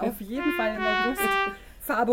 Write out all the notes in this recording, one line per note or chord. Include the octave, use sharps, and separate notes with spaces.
F4
F#4
G4